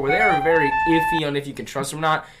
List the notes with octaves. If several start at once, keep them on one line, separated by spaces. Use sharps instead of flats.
F#5
F#5
G5
G5
A5
A5
A5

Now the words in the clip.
where they're very iffy on if you can trust them or not.